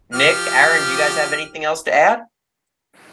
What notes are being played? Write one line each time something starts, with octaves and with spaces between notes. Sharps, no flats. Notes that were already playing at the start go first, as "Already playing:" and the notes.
F3 G4 F6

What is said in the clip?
Nick, Aaron, do you guys have anything else to add?